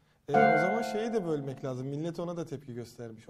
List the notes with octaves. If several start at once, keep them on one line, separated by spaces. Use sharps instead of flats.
A3 C5 F5 F#5